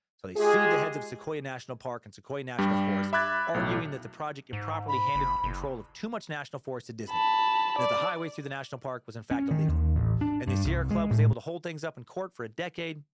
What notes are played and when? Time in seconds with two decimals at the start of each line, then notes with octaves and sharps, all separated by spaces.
0.37 G#3 F4 G4 G#4
2.58 G2 G3
3.13 E5 B5 D6 F#6 G#6 A6
3.54 B1 A2
4.53 G#2
4.88 B5
5.15 F#1
5.44 F#1
7.11 A5 B5
7.79 D5
9.31 C#4
9.51 D#3
9.68 D#2
9.96 A1
10.21 D4
10.48 G2
10.65 C2
10.91 G#3
11.11 A2